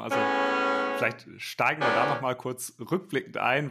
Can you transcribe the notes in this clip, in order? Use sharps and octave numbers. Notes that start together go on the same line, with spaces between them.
A2 G#3 B3 C#4
E3 A#3 B3 C#4 D4 G4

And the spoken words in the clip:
Also Vielleicht steigen wir da noch mal kurz rückblickend ein.